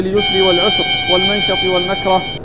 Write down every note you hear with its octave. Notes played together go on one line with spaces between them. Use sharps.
F#5 G5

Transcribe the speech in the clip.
اليسر والعسر والمنشط والمكره